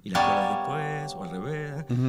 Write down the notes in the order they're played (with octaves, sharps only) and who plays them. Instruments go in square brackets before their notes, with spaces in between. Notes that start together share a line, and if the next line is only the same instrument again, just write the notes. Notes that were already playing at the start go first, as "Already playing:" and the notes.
[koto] G3 A#3 B3 C#5 G#5 A5